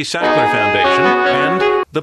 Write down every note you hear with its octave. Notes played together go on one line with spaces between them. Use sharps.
F#3 B3 D#4 G#4
C#4 F#4
B3
C#4
F#4
G#4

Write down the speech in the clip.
Sackler Foundation, and the